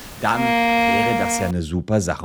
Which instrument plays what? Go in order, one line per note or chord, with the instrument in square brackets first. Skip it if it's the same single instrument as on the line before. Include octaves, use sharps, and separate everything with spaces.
[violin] A#3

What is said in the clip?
dann wäre das ja eine super Sache.